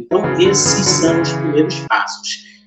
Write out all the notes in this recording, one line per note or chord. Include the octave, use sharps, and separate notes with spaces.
F#3
C#3 E3
D3 F#3
C#3 E3
D3 F#3
C#3 E3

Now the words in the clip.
Então, esses são os primeiros passos.